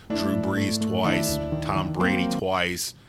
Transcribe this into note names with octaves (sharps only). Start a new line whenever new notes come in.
A3 D4 E4
G#2
A3
A3
D#3 D4 E4
D2
D#3
D#3
F#3 A#3 C4